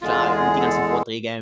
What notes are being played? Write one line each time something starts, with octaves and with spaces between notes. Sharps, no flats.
E2 D3 G#3 F4
G#4
A4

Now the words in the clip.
klar mit die ganzen Vorträge,